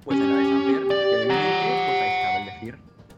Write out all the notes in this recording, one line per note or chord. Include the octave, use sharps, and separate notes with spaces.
C#4 G4
D5
F#5 A#5